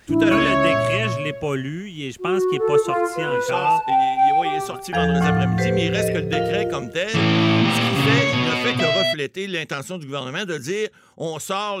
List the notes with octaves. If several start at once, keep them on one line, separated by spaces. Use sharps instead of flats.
A1 D4 E4
C#2 G#3 C#4 C#5
E5
A#2
F#4
A4
F4
B4
A5
G5
G5
G4
E2 F3 A4 F5
D2 A2 F#5 D6 A6
G4 B4 C5
A4 D#5
F4 A#4 F5
A2 E3
A#2 G4
A#2 C#3
C#5
B2
E5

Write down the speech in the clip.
Tout à Là, fait. le décret, je ne l'ai pas lu. Il est- je pense qu'il n'est pas sorti Il, encore. sort- il- il- ouais, il est sorti vendredi après-midi, mais il reste que le décret comme tel, ce qui fait, il ne fait que refléter l'intention du gouvernement de dire on sort